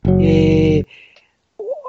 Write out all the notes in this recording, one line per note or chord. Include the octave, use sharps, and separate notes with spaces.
F#1 F#3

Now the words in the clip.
eh,